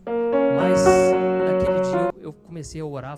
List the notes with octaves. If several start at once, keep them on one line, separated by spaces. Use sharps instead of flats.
A#3
C#4
F#3
F#4
F#3
F#3
F#3
F4